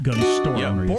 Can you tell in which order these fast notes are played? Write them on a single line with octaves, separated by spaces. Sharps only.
D5 D4 D#5 F#4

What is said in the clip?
gun store yeah, owner. yes.